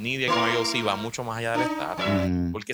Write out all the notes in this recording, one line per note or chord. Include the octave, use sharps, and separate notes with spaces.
A3 E4 A#4
D4 D#4
F2 D5 E5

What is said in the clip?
Nidia y con IOC va mucho más allá del Estado. Porque